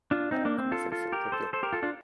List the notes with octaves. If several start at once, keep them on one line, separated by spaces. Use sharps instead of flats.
D4 F4
C4 D#4
A#3 D4
C4
F4 A4
F4 A4
G4 A#4
A4 C5
A4 C5
G4 A#4
F4 A4
D4 F4